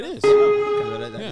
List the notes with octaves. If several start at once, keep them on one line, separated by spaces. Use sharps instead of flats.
G#4